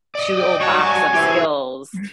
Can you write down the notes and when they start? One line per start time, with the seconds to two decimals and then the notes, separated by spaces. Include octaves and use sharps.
0.15 D5 D#5
0.37 G5 D6
0.60 F#3 G3 F#4 C#5 A5 C#6
0.84 G#5
1.14 E3 E4 G4 C5
1.29 G#4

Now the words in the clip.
toolbox of skills